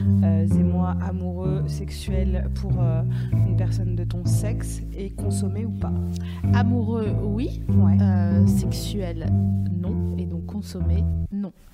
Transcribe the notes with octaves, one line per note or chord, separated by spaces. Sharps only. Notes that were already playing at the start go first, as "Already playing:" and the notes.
Already playing: G2 G3
F2 F3
D2 D3
C2 C3
B1 B2
A1 A2
A1 A2
G1 G2
F2
G1 G2
A1 A2
G2 G3
G2 G3
B1 B2
A1 A2
G1 G2
F2
E2